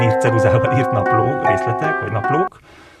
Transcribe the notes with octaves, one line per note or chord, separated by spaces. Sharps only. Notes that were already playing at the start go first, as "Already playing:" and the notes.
Already playing: C4 A#4 D#5 F#5 A5 C6
C4
F#4
F#4
F#4 C5 E5 G#5
G4
F#4